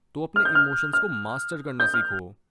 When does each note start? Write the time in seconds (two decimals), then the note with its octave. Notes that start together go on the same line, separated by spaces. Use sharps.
0.36 F6
0.45 G6
0.55 F6
0.93 F6
1.80 G6
1.94 F6